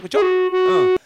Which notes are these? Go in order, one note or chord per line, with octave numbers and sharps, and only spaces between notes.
G#4
F#4
F#4